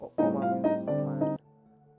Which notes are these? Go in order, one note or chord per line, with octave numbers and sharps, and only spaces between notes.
A2 G3 C4 D#4 D#5
F4 F5
D#4 D#5
D3 G3 C4 D4 D5
D#4 D#5